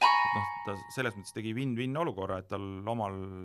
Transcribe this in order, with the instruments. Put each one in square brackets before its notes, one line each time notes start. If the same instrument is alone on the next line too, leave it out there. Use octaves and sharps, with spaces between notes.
[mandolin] G#5 A#5 B5 C#6